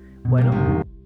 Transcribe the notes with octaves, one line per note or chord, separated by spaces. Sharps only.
B2
G3 A#3
C2 G#2 D3 A#3
E2 G#2 D#3